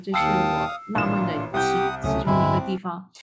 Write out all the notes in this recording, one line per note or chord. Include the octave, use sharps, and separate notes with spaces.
D#2 F5 G5 A5 D#6 E6 C7 C#7
A1 A#2 D4 F4 E7
C2 G4 F#5 G5 D#6 G6
C#2 C3 F#3 A3 C#4 D#6
D1 G2 D3 G#3 C4 E4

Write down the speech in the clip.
这是我纳闷的其其中一个地方。